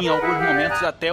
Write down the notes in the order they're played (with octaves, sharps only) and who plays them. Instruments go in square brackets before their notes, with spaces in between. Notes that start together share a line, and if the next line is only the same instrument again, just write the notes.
[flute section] A#4 B4
E4 G#4 F#5
G4 F5 F#5
D5
G#5 A#5 D#6 F#6